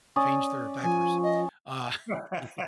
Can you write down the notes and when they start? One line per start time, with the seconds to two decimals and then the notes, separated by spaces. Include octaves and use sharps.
0.16 C#4 D5 D#6
0.83 F3 G#5
1.23 D#5